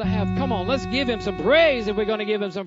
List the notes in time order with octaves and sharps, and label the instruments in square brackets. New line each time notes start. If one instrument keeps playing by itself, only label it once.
[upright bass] G#1 F#2 [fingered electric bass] F#3 [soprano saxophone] F#4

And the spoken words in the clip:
to have, come on, let's give him some praise if we're going to give him some